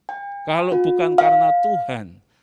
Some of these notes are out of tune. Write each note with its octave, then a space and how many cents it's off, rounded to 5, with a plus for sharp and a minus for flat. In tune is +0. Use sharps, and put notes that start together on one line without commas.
G5 +45
F4 +45
F5 +10